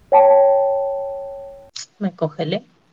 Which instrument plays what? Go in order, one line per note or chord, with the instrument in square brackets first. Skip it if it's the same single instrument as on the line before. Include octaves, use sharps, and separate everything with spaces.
[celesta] C#5 G5 A5